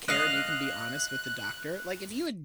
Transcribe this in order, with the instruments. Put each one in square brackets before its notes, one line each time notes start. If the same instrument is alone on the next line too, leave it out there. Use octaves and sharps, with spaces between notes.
[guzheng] D#5 F5 [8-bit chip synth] F#6